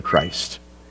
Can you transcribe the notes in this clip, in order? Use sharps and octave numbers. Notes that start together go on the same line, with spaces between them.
D#6
B6
F#7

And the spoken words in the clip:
Christ.